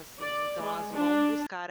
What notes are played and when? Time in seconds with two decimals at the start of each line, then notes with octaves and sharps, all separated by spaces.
0.19 D5
0.62 G#3
0.94 D4